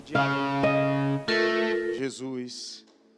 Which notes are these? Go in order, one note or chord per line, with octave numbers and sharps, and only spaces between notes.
C#3 F5
D#5
A3 F4 A4 A#4